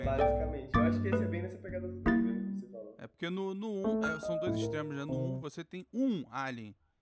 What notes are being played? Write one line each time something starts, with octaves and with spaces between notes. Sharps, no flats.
B1 G#2
A4 D5 G5
G2 F#3 A#3 D6 A6
A3 B4
F#1
G3 A#3 E4 A6
A3
F6
D#5
A2
A#4
C3